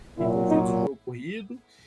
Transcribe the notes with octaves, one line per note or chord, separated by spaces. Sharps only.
A#2 F#3 E4
D#4